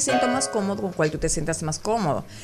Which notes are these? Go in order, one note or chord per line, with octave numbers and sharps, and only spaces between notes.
G#4 C5 C#5 D#5 E5 F#5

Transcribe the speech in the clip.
siento más cómodo, con cuál tú te sientas más cómodo.